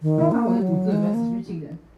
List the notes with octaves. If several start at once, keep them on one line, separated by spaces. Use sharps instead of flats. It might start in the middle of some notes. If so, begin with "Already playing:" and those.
D#3
A#3
F#3
G#3
A#3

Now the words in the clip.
包含我的组织有没有持续进人？